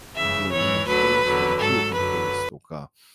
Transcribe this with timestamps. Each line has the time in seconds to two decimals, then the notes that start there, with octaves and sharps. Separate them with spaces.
0.15 F#2 C#3 E3 E5
0.51 G#2 E3 C#5
0.87 D2 D3 F#3 B4
1.23 E2 D3 F#3
1.59 G#2 F#3 A4
1.94 F#2 D3 F#3 B4